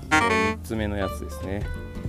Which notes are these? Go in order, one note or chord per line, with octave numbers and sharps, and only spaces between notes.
D#3
A#3
A3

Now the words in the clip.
え3つ目のやつですね。